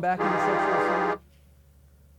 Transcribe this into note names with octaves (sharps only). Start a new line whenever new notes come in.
E3 G3 D#4 F4 G4 G#4